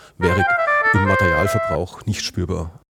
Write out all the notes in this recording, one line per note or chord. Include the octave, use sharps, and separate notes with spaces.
A#4
C5
G5
F5
E5
D5
A4
A#4
C5
E5